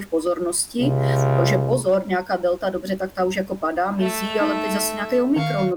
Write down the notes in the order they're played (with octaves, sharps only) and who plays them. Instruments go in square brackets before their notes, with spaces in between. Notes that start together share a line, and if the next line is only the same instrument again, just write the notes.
[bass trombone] C#2 [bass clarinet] C3
[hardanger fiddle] A3 E5
[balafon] D#4
[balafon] D#3 [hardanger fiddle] F5 C#6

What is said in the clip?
v pozornosti, že pozor, nějaká delta, dobře, tak ta už jako padá, mizí, ale teď zase nějaký omikron, no